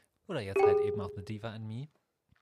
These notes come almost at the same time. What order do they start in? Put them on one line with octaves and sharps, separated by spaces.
G4 G5 G#4